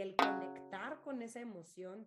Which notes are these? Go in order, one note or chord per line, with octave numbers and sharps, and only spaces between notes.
C#3 F#3